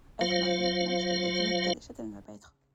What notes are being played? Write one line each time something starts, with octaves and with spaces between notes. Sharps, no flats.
F#3 F4 C5 F5